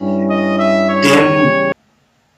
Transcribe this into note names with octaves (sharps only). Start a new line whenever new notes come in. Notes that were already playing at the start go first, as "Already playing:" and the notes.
Already playing: G2 G3 C#4 E4
D#5
E5
C#5
E2 C#3 G3 C#4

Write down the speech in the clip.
denn